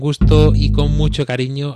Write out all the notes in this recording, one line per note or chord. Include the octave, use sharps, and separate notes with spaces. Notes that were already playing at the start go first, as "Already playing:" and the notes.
G#1 D#2